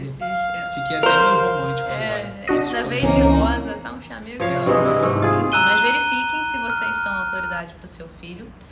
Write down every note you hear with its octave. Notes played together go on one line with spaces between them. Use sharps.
F5
A#4 C5
D4 F#4 D#5
C#2 E3 A#3 C4 C#4 D#4
F3 C#5 F5
G2 C3 E3 G#3
E4
G#2 A3
F4 G#4
A#5 E6 F#6 D#7 G7
F6